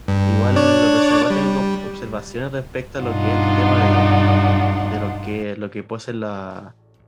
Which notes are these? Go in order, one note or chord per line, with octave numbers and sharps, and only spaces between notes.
G2
D4 C#5 D5
G3
G2 B2 D4 D#4 F4 F#5